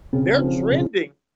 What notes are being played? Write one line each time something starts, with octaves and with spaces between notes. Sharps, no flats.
C#3 C4
F3
C#3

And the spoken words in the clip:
they're trending